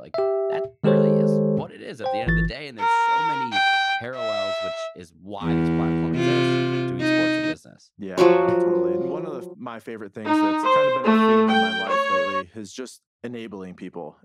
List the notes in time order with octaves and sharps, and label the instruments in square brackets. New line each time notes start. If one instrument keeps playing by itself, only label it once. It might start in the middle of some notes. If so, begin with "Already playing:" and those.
[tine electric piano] G4 E5
D#3 G#3 G4 A4 C5 C#5
C5 G5
G1 E3 A6
[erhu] A#4
G5
E5
[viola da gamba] E2
C3 F4
D#4
[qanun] F3 F#3 F#4 C#5
[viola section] D#4
C5
A3
G5
C#5